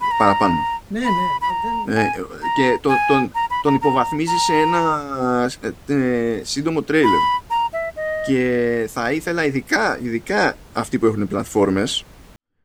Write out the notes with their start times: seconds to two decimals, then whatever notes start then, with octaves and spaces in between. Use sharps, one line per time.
0.01 B5
0.11 A#5
1.05 B5
1.41 B5
1.50 A#5
1.96 G#5
2.43 A#5
2.89 G#5
3.35 A#5
3.50 B5
3.66 A#5
3.82 A#5
4.27 A#5
7.04 B5
7.50 A#5
7.73 E5
7.96 D#5